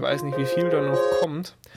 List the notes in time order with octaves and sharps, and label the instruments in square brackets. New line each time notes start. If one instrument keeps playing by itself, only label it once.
[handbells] F4
G#4 C5
F4
G#4 C5
[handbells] F4 [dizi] C#5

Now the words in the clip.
weiß nicht, wie viel da noch kommt.